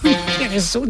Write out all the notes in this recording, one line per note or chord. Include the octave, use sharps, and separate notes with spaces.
F3
F3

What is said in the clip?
Yo decía, Jesús,